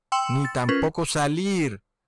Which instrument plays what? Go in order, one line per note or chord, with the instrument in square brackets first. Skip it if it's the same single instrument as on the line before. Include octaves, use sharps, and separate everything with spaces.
[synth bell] G5 C6 E6 C#7 E7 F#7
A6
C#4 F4 A#4 B4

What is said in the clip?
ni tampoco salir.